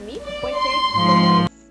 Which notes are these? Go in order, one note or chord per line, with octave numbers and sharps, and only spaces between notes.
D5
C6
G#2 F3 C6